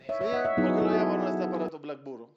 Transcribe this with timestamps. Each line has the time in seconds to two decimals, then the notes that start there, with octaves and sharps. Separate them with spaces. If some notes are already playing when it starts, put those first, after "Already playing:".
0.09 C#5 E5
0.21 C#5 E5
0.32 D#5 F#5
0.45 C#5 E5
0.57 F#3 B3 D#4 E4 G#4
0.68 F#4
0.81 E4 G#4
0.93 F#4 A4